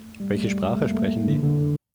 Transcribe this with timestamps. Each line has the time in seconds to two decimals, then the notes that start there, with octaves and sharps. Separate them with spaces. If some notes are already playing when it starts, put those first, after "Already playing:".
Already playing: A3
0.20 G3
0.31 A3
0.43 G3
0.74 A3
0.85 A#3
0.95 A3
1.28 D3
1.34 E3
1.42 D3